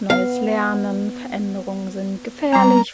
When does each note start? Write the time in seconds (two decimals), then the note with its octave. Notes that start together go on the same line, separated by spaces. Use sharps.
0.10 B3 F5
2.53 G3 C4 A#5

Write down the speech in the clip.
Neues lernen, Veränderungen sind gefährlich,